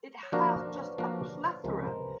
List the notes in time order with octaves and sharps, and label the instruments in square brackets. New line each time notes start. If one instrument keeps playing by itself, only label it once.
[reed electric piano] C#5
[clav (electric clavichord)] F3 A#3 D4 F#4 A#4 [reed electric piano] C5 D5
[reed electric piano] C5 D5
B4 C#5
[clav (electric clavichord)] F3 A#3 D4 F#4 A#4
[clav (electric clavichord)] C#2 C3 F3 G#3 [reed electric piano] A#4 C5
[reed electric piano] A#4 C5
B4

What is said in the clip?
It has just a plethora